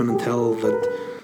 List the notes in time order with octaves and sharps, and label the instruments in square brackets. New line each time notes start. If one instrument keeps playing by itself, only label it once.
[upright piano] G4
G#4
A4
B4
A#4
B4